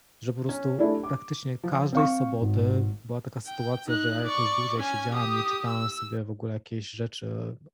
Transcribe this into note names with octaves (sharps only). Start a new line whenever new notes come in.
C#4
A3 D4 E4 G4 G#4 D5
D6
F3
C4 F5 C#6
G#1
G5
D#4 F#6
D5 C#6
C#4 G#5
G4 D#6
E6